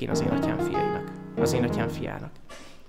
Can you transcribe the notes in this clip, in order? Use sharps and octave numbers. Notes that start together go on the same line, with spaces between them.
F#2 D#3 A#3
B3
C#4
D#4
F4
G#4
F2 D#3 A#3
B3
G#3
A#3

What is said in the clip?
én az én atyám fiainak, az én atyám fiának.